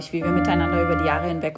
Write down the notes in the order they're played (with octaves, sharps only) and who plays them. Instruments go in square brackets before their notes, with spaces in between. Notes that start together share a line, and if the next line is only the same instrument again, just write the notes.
[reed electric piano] E2 D4 [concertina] D5 F5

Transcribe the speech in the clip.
ich, wie wir miteinander über die Jahre hinweg